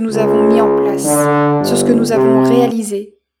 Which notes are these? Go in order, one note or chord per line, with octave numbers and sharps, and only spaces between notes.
C#2
D3
G1
C3